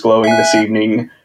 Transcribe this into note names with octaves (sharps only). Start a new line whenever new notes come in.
E5 G#5 F#6